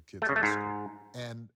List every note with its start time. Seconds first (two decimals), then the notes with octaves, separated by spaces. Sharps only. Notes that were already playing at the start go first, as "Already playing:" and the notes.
0.22 A3
0.29 C#3
0.36 A3
0.43 G#2